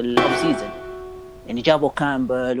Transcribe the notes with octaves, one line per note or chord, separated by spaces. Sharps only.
F#4 E5 G5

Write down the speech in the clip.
ال off season يعني جابوا كامبل